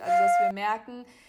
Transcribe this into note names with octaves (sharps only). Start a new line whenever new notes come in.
F5